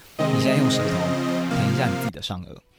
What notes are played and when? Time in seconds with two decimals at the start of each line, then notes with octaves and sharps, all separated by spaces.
0.19 C3 D#3 G#3 C4 D#5
0.85 C#3 F3 C4
1.51 C3 F3 A#3 F5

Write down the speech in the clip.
你现在用舌头舔一下你自己的上颚，